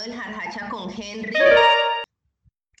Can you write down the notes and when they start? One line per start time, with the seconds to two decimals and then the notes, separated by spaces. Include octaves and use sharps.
1.35 D#5
1.40 C#5
1.45 D5
1.51 A#4
1.56 A#5